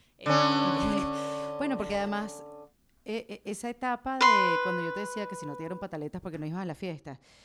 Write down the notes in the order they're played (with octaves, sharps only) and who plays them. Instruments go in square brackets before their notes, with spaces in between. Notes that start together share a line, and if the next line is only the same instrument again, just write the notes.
[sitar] D3 C#4
[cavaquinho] B4 C6